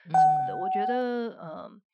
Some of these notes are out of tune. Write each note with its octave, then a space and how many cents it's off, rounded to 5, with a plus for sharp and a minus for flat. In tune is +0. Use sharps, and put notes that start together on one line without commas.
F#5 +30